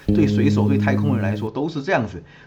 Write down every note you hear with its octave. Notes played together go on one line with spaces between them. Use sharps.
G#2